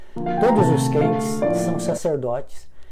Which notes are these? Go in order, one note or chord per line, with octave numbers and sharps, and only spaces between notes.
D3 F3 A#3
F5
G5
A#5
C3 D#3 A3 A5
D3 A3 F5
A2 F3 A#3 D5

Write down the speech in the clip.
Todos os crentes são sacerdotes